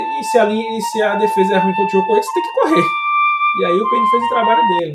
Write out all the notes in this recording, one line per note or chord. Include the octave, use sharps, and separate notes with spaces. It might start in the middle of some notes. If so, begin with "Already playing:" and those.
Already playing: A5
A#5
A5
G5
A5
C6
A#5
D6
C6
A#5
C6
A#5